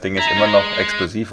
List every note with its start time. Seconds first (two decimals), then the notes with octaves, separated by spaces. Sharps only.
0.17 E4 A#5
0.27 D#4
0.37 C#4
0.46 G#3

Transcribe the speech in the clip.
Ding ist immer noch exklusiv,